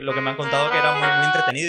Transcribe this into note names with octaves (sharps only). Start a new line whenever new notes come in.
G#3
A#3
A#3
B3
G#4
A#3 C#4 F#4